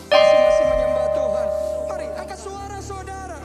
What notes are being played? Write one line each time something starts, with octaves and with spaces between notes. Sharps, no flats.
D5 D#5 G5 C6